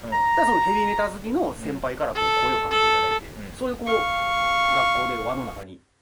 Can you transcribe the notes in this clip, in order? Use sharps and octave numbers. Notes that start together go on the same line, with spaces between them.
A#5
A4
A4
F5 C#6